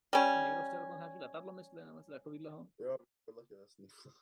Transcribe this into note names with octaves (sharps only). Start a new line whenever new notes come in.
G3 C#4